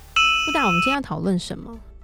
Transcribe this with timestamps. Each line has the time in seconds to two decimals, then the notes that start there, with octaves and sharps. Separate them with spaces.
0.16 E6 D#7 E7 F#7